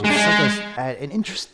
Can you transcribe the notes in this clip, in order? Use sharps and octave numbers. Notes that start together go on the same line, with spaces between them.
G#3
D4
G#3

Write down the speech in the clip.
Huh. It's like a, an interest.